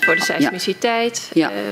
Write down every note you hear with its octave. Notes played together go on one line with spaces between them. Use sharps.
G6 B6 E7